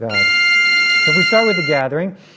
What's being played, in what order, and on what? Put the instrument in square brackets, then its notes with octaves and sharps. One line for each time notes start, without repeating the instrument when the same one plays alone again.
[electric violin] F6 C7